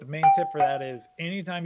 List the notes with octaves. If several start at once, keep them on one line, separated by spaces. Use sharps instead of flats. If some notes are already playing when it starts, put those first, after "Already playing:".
G5
F#5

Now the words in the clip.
the main tip for that is anytime